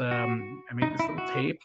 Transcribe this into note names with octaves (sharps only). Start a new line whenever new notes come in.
F#4
D#4
E4
F#4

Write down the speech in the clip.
Um, I made this little tape,